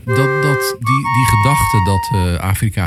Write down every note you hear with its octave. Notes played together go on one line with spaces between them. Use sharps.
G4 C5
C#6 D6
A#5 C#6